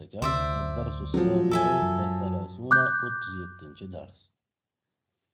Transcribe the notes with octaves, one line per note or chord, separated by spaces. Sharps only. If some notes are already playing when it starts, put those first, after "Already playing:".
D2 C5 D5 E5
F3 F#3
E2 A4 E5 G#5
F#2
D6 F#6 G6